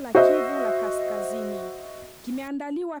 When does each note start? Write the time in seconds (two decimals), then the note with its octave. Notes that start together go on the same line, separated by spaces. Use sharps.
0.15 F#4 C5 D#5 E5